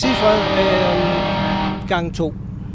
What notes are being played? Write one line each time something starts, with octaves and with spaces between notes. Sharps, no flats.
G3 D#4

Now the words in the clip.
cifret øh, gang to.